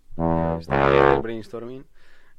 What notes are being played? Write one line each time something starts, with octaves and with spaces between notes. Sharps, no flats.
E2
C#2